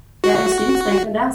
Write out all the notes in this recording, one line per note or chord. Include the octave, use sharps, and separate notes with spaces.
F#4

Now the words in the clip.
Jeg, jeg syns egentlig det.